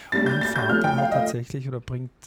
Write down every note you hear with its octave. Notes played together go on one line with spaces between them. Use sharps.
A2 G3 A#3 D4 A6
G6
A6
G6
A2 F3 A3 F6
G5
F5
D#5